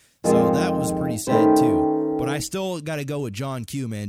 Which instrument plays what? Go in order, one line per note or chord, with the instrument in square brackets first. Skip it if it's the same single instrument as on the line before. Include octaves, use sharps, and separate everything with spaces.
[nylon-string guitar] F2 D#3 G#3 F4 G#4
D#3 A3 C#4 G4 B4 C5